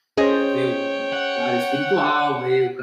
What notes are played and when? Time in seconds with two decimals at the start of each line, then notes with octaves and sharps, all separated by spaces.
0.17 C#4 G#4 C5 C#5 D#5 G5
1.13 F#5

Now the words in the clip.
é, veio área espiritual, veio